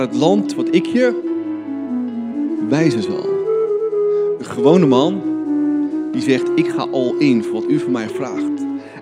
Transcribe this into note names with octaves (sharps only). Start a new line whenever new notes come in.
D4
E4
F4
E4
D#4
C#4
B3
A#3
D4
E4
D#4
F4
F#4
G4
A4
G#4
A4
G#4
G#4
G4
D#4
D#4
D4
D#4
F4
E4
F4
G4
F#4
D4
C#4